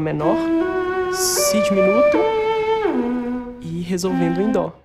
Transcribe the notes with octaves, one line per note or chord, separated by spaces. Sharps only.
E4
F#4
D5
D5
A4
B3
C4